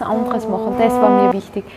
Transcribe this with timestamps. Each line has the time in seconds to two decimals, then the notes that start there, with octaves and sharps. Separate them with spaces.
0.12 B3
0.40 A3
0.69 B3